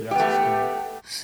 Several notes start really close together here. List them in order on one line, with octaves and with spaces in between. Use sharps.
G4 B3 A3